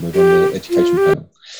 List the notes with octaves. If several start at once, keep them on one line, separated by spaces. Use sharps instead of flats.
G4
F4
G4